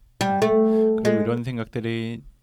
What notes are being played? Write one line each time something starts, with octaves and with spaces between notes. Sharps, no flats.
G3
A3
G#3